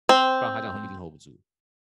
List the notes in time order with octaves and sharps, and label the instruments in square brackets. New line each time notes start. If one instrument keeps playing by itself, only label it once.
[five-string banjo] C4